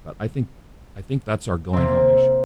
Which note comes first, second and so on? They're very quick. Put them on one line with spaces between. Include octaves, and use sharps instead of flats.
C4 C3 A#3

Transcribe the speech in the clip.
But I think, I think that's our going home issue.